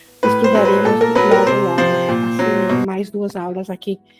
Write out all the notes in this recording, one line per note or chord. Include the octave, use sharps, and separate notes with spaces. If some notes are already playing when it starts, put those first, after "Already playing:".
A2 B4
C5
F#3
B4
A#2 A4
A#4
F#3 B4
A#4
C3 C5
F3 C5
A#2
F#3
B2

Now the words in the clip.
estudaremos logo, logo, assim, mais duas aulas aqui,